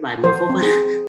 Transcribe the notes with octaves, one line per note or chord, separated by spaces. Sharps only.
F3 C5
C4
G#4
C4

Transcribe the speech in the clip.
bài 10 phút á.